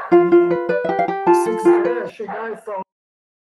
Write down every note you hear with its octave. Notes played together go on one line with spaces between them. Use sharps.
F4 F5
F4
B4
B4 D5
E5
G4
F5
G4
F4 A5
A4
F4
B4